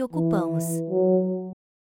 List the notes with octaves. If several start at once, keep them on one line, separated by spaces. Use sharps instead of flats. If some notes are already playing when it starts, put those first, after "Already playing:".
E3
F#3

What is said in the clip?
ocupamos.